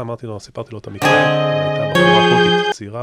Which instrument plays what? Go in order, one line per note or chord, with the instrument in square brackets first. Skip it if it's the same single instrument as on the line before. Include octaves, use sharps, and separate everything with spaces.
[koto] D3 C4 G#4 [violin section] D#5
[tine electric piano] F3 [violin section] G#4 G6 [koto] C#5